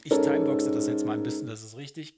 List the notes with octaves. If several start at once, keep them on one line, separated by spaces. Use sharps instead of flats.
G#2 C#4 A4 A#4